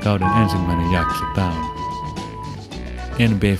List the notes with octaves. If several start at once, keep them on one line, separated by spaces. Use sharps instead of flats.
D#2 E3 G#5 B5 C#6 G6
D#6 G6 A6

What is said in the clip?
kauden ensimmäinen jakso. Tämä on NBA